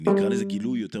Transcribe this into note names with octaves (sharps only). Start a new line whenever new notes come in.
G3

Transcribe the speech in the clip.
נקרא לזה גילוי יותר